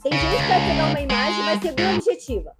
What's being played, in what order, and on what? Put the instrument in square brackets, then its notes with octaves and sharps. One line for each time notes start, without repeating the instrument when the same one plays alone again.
[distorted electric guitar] C#3
C#2
G#3
G#2